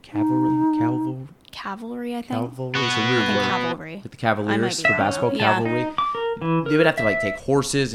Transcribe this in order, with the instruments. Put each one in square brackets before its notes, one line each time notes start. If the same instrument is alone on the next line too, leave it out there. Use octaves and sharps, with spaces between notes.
[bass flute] D#4
[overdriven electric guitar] B3 F#4
[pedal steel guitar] E5
C#4
A5
D#4
D6
A#4
E3
A#4
E5